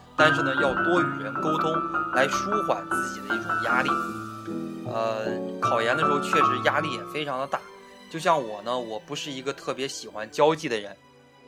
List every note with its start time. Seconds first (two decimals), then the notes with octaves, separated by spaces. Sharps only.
0.19 C#3 D#6 F6
0.29 G6
0.38 E6 F#6
0.57 E3 G3 C4 F6 G6
0.77 E6 F#6
0.92 F#6
0.96 C#3 D#6 F6
1.35 E3 G3 C4 E6
1.47 D#6
1.58 D6 E6
1.74 E3 D6 E6
1.94 D#6 F6
2.13 G3 C4 E6 F#6
2.33 D6 E6
2.52 E3 D6 E6
2.91 G3 C4 E6 F#6
3.30 A2 F6 G6
3.49 E6 F#6
3.65 E6
3.69 E3 G#3 B3 D#6 F6
3.88 D6 E6
4.08 A2
4.47 E3 G#3 B3
4.85 B2
5.24 F#3 A3 C#4
5.63 B2 D6 E6
5.92 F6
6.02 F#3 A3 C#4 D6 E6
6.33 E6
6.41 A2 C#6 D#6
6.80 F3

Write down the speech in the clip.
但是呢，要多与人沟通，来舒缓自己的一种压力。呃，考研的时候确实压力也非常的大。就像我呢，我不是一个特别喜欢交际的人，